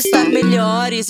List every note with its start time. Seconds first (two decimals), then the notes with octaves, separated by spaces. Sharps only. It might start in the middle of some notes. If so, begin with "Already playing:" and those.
0.05 G4
0.14 D#4
0.24 E4
0.33 A#4
0.42 F#3